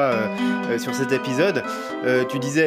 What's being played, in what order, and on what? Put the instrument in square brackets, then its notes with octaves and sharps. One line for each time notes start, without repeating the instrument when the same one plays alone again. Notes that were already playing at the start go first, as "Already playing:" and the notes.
Already playing: [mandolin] D#5
[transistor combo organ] G3 [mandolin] B4
[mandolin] B3
B4
B3
[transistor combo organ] A3 [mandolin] D#5
[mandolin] B3
[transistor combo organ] C4 [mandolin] E5
[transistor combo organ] D#4 [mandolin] G4
[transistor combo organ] C4 [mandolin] C5
[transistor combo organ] B3